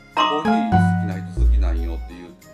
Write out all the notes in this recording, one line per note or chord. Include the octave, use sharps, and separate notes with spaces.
D#5 E5 A#5 C6 D6 D#6
A3 F5 G#5
G2 F3 F#5 B5
A#1